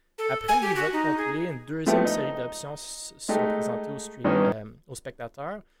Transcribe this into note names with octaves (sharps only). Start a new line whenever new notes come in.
A4
G#5
G4
F#4
D#4
G#4
F3 A3 B3 C4 E4 G4
D#4
G#3 A3 D#4 G4
G2 D#3 E3 B3 C#4 D#4